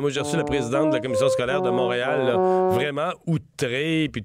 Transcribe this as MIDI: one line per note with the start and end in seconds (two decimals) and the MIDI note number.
0.16 0.66 50
0.74 0.97 63
1.10 1.37 72
1.49 1.93 54
2.03 2.30 48
2.33 2.80 54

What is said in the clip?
Moi, j'ai reçu la présidente de la commission scolaire de Montréal, là, vraiment outrée, puis